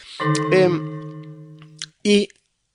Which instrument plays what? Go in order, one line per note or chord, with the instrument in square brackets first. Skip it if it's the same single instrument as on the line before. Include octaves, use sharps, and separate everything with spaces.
[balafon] D3 D#3 D#4 A4 C6